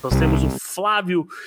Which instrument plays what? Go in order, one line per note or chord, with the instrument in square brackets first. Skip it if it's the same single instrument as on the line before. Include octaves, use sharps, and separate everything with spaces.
[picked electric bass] C2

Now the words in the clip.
Nós temos o Flávio